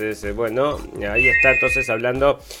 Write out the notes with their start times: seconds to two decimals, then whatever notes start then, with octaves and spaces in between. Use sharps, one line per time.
1.16 E7
1.24 C7
1.32 A#6
1.40 D#7